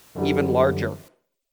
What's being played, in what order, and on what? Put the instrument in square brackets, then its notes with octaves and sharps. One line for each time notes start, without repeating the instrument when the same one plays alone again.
[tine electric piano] F#2 D3 E3 G3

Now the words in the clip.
even larger.